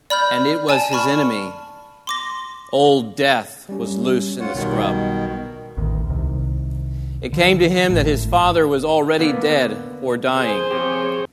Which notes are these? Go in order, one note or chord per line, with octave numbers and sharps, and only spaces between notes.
D5 B5 F6 G6
D5 G#5 A5
A5 B5 C#6 F6
C6 D6 A#6
G3 C#4
F4 C#5 F#5
B1 B2 D#3 G3
A1 D2 D#3
C2 C3 D#3
D3 E3
G#1 A2
D3 A#3 B3
G#4 C5 G#5
F3 C4 G4 G#4 C#5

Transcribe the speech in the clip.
and it was his enemy. Old death was loose in the scrub. It came to him that his father was already dead or dying.